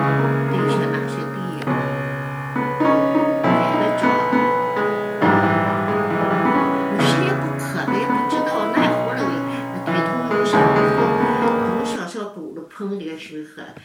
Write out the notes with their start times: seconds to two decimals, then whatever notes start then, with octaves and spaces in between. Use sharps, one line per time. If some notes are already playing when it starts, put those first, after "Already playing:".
Already playing: C#2 C#3 E3 G#3
0.19 A#3
0.48 A#3
0.59 G#3
0.68 A#3
1.67 C#2 B2
2.56 B3
2.80 D#4
2.85 C#4
3.15 D#4
3.44 B1 B2 E4
3.73 D#4
4.03 B3
4.33 B3
4.76 G#3
5.21 A#1 G#2 E3 G3
5.43 E3
5.66 G3
5.88 G#3
6.10 E3
6.21 G3
6.31 E3
6.45 B3
6.55 C#4
6.99 E2 C#3 E3
7.88 B3
8.09 B3
8.32 D#4
8.54 E4
8.76 B1 B2 D#4
9.20 C#4
9.87 E3
10.31 G#3
10.53 D#2 C#3 E3 G#3
10.76 G#3
10.98 A#3
11.20 B3
11.42 A#3